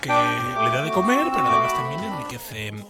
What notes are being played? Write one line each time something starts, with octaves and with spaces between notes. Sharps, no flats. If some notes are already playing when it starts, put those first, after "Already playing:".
D4 G5
G4
G4
A3 D6
A3
F#4
C4
C4 E6
F#4 E6
A3 D6
F#4 B5
A3
C4
D4